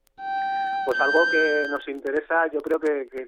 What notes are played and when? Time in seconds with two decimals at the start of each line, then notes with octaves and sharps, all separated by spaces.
0.22 G5
0.94 G6